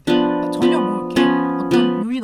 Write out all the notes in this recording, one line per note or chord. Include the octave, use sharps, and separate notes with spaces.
F3 B3 D4
F3 B3
F3 B3 C#4
F3 B3